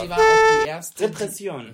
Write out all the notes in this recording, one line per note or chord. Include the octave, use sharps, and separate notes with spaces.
A4